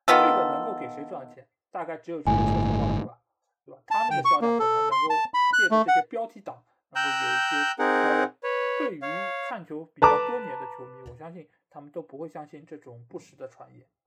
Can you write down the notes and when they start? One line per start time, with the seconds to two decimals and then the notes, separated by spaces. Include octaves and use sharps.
0.08 D#3 B3 F4 A4
2.27 G1 A2 G#5
3.91 A5
4.11 G5
4.25 C#6
4.42 A#3
4.59 A4
4.91 C6
5.10 A5
5.34 B5
5.53 F#6
5.71 A3
5.88 F#5
6.96 G5 A#5 E6 F#6 G6
7.79 C4 D#4 G#4 A#4 F#5
8.43 B4 C#5
9.02 C#5 F5
10.02 B4 A5 A#5 D6